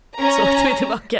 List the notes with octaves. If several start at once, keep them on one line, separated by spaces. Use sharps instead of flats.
C#4 A#5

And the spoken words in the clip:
Och så åkte vi tillbaka.